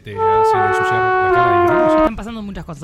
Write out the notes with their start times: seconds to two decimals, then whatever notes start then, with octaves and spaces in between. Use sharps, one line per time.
0.16 A4
0.54 F#4
1.31 F4
1.69 D#4